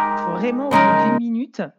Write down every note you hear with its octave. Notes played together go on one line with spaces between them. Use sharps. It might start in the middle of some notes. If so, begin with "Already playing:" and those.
Already playing: G#3 D#4 G4 A#4
C#3 G#3 D#4 A#4